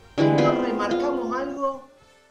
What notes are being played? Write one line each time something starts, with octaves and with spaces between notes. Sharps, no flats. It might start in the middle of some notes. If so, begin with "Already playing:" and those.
D3 E3 G3 G#3
B3 C4 F4 C5
F4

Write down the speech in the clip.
y no remarcamos algo